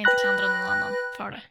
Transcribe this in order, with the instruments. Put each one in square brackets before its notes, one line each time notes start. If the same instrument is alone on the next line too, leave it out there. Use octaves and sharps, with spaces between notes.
[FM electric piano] B4 G5 B5 F#6 A#6